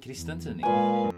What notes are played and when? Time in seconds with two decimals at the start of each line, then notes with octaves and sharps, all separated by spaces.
0.14 E2
0.63 A#2 G#3 B4 F5 G#5